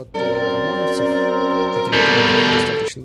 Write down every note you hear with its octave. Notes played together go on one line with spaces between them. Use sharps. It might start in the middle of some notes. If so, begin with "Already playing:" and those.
F#2 C4 A#4 D5
B2 G3 A4